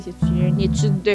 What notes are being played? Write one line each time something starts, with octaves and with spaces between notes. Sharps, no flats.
D2 E3 A3
D3
D2
D3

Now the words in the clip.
sais, une étude de